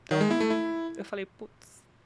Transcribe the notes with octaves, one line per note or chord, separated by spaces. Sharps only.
D#3
G#3
E4
A3
E4